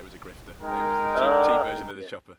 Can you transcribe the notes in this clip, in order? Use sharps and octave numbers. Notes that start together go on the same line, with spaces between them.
G#3 D#4 A#4 G5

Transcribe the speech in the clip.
It was a grifter. It was the cheap, uh, cheap version of the yeah, chopper.